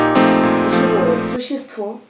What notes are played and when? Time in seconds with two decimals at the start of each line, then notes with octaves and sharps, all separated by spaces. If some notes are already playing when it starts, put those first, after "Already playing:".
Already playing: A#2 D#4 G4
0.15 F3 A3 C4 D#4
0.43 A#2
0.73 F3 A3
1.01 A#2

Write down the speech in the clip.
живое существо